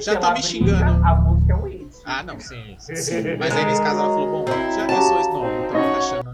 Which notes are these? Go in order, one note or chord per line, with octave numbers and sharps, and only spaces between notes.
D1 F3 B3
G#3 A#4
F#3 D#5 A#5
C4 E4
F#3 C#4 F#4 G4 F5 A5
C4 D#4
C#4 D#4 C#5 D#5 F#5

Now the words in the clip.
já estão me briga, xingando. A música é um hit. Ah, não, sim, sim. Mas aí nesse caso ela falou, bom, já eu sou snob, estão me taxando